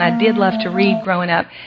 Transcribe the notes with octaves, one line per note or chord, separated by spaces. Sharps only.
A#3
A3
A#3
A3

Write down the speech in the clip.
I did love to read growing up